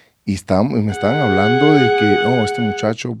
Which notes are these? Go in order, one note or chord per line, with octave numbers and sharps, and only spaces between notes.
G#4 F#5